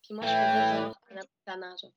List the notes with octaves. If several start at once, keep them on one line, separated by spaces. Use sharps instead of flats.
A2 E3 A3 G5